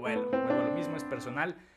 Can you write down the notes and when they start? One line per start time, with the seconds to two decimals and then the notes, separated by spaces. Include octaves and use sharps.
0.05 A3
0.16 B3
0.33 C4
0.50 D4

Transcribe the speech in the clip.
bueno, vuelvo a lo mismo, es personal,